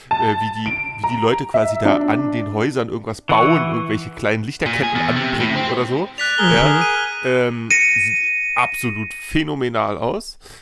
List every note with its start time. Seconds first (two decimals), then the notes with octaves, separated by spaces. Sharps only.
0.11 A5
0.66 D7
1.04 A#5
1.54 E5
1.85 D4
3.29 E3 F#5 C#6
4.66 A#2
4.83 G#4
4.95 E2
5.16 C3
5.40 A2
5.56 C4
6.18 D5 F#6 B6 F7
6.38 G#4 A#4 G7
6.81 D#7
7.71 A#6 C#7 D#7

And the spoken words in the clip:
äh, wie, die, wie die Leute quasi da an den Häusern irgendwas bauen, irgendwelche kleinen Lichterketten anbringen oder so, mhm. ja, ähm, sieht absolut phänomenal aus.